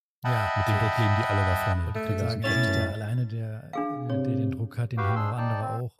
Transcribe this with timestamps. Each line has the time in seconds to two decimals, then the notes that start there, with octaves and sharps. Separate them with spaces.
0.25 D#5 E5 F#5 G5 A5 B5
1.95 A3
2.44 A2 C#4 E4 C#5 A6
3.73 D4 G#4 F5
4.10 C3 C#5
4.97 F#4 G4 B4 F5 G5
5.16 D4 G#4 C6 E6
5.38 D#4 D5 G5 A5
5.61 C4